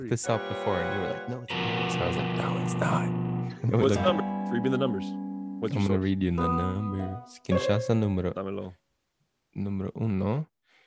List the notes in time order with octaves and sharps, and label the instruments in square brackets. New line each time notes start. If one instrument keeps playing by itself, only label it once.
[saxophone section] A#2 G3 C4 B4 C#5 F#5
[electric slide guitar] B2 F3 F#4 A#4 B4
[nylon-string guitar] G3 B3 C#4 E4 C5 F5
[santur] B3
F#5
[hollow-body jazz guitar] C5 C#5